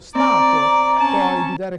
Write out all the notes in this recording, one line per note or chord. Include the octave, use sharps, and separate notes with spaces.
C4 D5 A#5
C#4 A5